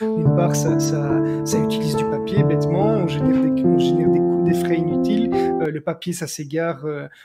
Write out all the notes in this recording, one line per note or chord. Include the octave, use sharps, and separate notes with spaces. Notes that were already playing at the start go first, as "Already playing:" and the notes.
Already playing: A3
D3
E4
E4
A3
A4
D3
E4
C4
F3
F3
F3
C4
G4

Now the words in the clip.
d'une part ça, ça, ça utilise du papier bêtement, on génère des, on génère des, des frais inutiles, euh, le papier ça s'égare euh,